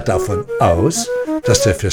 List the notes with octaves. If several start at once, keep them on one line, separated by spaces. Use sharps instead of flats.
F#4
G#4
A#4
D5
E4
A#3
B4
D#4
B4
C#5